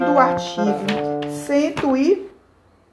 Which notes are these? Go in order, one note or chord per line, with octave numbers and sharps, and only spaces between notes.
F3
F3
D3
D3